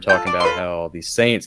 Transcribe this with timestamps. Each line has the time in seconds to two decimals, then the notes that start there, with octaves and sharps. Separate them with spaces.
0.09 F4 A4 G5 G6
0.26 D4 D5 D6
0.40 C6
0.43 F4 A4 B4 B5